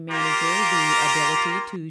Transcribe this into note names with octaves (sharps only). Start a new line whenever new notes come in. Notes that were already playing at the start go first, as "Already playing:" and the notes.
A#3 F4 G4 A#4 A#5